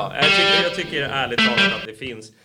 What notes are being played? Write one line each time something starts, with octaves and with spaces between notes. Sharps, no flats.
G3
A3
G3